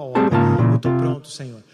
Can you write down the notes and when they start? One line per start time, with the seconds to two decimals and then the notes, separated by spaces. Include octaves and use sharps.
0.15 G3 A3 C4 G#4 C5 A5
0.31 G#2 C#3 A#3 F4 A5
0.58 A#2 C#3 E3
0.85 C3 F4